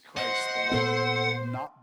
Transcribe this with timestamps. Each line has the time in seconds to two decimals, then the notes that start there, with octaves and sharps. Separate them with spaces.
0.17 C5 D#5 F#5
0.71 A#2 B3 A4